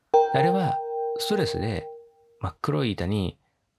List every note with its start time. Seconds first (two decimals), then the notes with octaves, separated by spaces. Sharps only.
0.14 A#4 G5